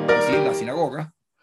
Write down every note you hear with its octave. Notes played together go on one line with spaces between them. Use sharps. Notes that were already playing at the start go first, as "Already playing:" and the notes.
Already playing: D#3 G3 A#3
A#4 D5
G4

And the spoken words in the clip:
conocí en la sinagoga.